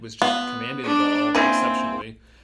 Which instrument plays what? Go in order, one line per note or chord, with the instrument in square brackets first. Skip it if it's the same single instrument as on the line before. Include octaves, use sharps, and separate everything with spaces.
[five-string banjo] B3 [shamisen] F4
[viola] D4 D5
[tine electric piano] A#3 E4 G#5 [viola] C4 [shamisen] C#4 D#4 B4